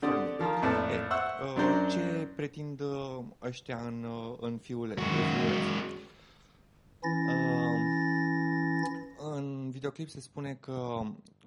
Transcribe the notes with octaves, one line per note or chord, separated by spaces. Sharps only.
D3 C4 G4 D5 F#5 D#6
D#3 F3 A#4 A#5
A#1 F2 A2 B4 D5 A5
C5 E5 F#5 C#6 E6 F#6
F#2 F#3 D4 F#4 C5 A#5
F#2 D#3 G#3 F#4
E3 C#4 E4 A6 A#6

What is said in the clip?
fragment. E, uh, ce pretind uh, ăștia în, uh, în fiule, filmuleț? Uh, în videoclip se spune că